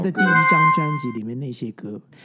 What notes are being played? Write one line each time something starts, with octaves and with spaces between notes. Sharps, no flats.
F#5
C5
C6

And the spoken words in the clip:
他的第一张专辑里面那些歌，